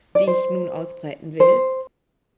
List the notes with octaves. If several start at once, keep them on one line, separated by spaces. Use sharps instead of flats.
D5
C5
C5